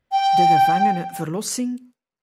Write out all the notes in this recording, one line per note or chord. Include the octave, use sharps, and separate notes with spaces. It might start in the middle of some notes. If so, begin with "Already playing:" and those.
G5